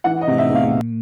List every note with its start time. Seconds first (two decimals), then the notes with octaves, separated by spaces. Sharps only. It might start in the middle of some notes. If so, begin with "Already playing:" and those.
0.04 E3 F#5
0.21 D#5
0.27 C3
0.38 E5
0.50 E2
0.55 F5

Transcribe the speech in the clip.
e,